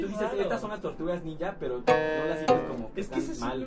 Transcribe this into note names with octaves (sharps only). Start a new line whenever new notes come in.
D#3 B3 C#6
D#2 B3 C4 G#4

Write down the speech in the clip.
Tú dices, raro. estas son las tortugas ninja, pero no las sientes como que Es que están ese mal.